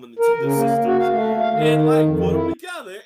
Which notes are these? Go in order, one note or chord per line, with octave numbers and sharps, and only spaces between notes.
A#4
C#3
A#3
F#4
F5
A3
F5
D#3
D#3
F2
E4